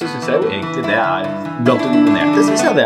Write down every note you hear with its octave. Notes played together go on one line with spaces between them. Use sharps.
A2 B3
E3
A2
E3
G2 E4
D3
G2
E3
A2 E4
D4
E3
E4
A2 D4
D4
E3
G3
G2 A3
B3